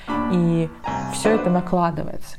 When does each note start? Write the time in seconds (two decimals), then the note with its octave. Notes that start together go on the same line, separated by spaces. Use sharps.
0.08 D#2 D4 B5
0.84 C2 G#5 A#5
1.25 D4 F#4 B4 C5 E5